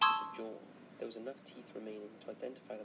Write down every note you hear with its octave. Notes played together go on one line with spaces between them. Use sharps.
A5 C6 C#6 D#6 E6 G#6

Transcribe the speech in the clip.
piece of jaw, there was enough teeth remaining to identify the